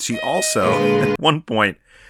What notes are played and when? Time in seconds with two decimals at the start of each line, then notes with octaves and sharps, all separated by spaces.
0.11 D#5
0.60 A#2 D3 G#3 F4 B4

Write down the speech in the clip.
She also, at one point,